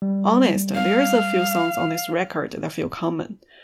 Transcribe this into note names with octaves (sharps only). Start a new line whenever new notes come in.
G3
F5